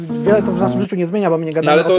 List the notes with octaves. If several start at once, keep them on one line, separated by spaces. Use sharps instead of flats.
A#3
C#2
A#3
B2